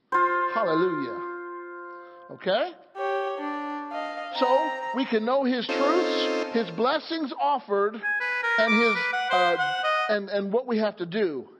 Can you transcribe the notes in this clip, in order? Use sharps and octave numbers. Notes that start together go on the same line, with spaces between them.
F4 C5
G4 C#5
D4
D#5 F5
C4 A#5
C4 C#4 D#4 F4 A4 C5
G#5
B4
A#4
D6
B4
F#5
C5
F#5
D#5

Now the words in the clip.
Hallelujah. Okay? So we can know His truths, His blessings offered, and his uh, and and what we have to do.